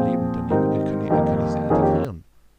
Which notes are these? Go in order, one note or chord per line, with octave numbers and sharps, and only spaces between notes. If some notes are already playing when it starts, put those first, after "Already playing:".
Already playing: A#2 F3 C4 G#4
G#2 D#3 G3 C4 D#4 A#4
F2 D#3 G3 A#3 D#4 G4
F2 D#3 A#3 C#4 G#4
G4